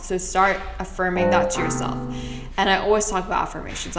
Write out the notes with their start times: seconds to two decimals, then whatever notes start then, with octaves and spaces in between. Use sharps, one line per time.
1.16 G2 F#4 C5
1.55 C3 D#3 A3 B3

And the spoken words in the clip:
So start affirming that to yourself. And I always talk about affirmations.